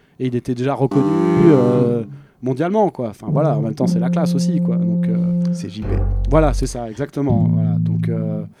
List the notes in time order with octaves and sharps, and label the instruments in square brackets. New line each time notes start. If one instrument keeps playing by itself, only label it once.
[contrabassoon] G2
[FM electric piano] C#3 G#3
[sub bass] D3
F3
[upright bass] F#1
[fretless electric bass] A2 E3 G#3 A#3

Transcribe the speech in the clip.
et il était déjà reconnu euh, mondialement, quoi. Enfin voilà, en même temps, c'est la classe aussi, quoi. Donc euh, C'est JB. voilà, c'est ça, exactement. Voilà. Donc, euh,